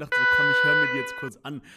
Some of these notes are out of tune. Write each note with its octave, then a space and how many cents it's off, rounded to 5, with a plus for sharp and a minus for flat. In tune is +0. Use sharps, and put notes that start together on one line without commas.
B4 +5